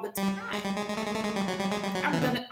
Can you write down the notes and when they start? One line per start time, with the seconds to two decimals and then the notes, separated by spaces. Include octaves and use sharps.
0.18 G3
0.53 G#3
0.65 G3
0.77 G#3
0.89 G#3
0.97 A3
1.06 G#3
1.15 A3
1.24 G#3
1.36 G3
1.48 F#3
1.60 G3
1.72 G#3
1.83 G3
1.95 F#3
2.13 E3
2.22 D3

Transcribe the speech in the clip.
the time. I've done it